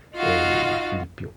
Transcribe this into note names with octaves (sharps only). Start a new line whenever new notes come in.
D#4 F4 F#4 F5